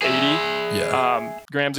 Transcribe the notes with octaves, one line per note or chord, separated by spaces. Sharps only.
G#4 E5